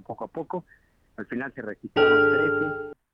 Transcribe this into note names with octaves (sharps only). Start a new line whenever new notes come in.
G#1 D4 G#4 A4 G5 F6